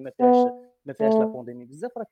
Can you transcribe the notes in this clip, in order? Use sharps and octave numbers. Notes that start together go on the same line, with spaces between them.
B3
A3